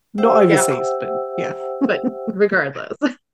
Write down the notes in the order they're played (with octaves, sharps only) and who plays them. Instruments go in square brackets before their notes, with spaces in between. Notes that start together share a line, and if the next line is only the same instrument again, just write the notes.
[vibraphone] G4 C5 E5 F#5 G5 E6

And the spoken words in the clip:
Not overseas, yeah. but yeah. but regardless.